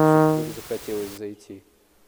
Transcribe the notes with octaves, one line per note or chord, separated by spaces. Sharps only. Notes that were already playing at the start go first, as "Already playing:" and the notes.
Already playing: D#3